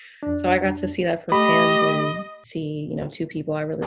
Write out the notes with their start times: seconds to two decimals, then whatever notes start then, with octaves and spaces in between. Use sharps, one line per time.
0.23 F2 D4
1.32 A3 G4 D#5 B5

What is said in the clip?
So I got to see that firsthand and see you know two people I really